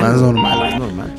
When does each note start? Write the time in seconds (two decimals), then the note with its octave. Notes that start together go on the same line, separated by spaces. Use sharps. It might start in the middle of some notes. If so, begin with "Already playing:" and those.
Already playing: A#2 G3 A#3
0.37 A#5
0.45 G5
0.52 F5
0.60 A#2 G3 A#3 D#5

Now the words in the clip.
Más normal. Más normal.